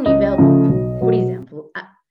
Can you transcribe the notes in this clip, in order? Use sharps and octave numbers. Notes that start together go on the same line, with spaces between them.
C#2 D#5
C#3 F3 A3
B1
B2 F#3 B3